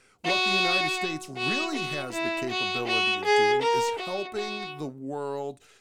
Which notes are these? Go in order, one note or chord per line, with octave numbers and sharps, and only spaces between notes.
F#4
F#4
F#4
E4
F#4
F#4
G#4
A#4
F#4
F#4